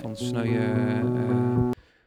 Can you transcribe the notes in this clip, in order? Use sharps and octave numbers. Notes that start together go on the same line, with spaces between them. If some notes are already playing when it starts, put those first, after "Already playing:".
Already playing: C#5
B2
B2
B2
B2
B2
B2